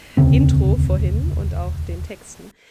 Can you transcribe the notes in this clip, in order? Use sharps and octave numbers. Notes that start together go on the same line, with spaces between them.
E1 D2 C#3 C4